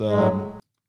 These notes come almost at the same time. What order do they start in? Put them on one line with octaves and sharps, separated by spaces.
G#3 A2 F#3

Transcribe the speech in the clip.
ehm,